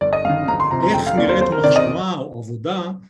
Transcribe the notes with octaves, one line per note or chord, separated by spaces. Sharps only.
G1 D5
D#5
G2 D#3 F5
D2 A#5
C6
C3 F3 A#5
A#5
F1 G5
F5
D#2 D#3 D5
C5
D2 C5
A#4
C3 D#3 D5
D#5